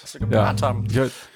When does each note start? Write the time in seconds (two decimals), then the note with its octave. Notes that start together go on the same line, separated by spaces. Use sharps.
0.20 B1 G#2 G3 A#3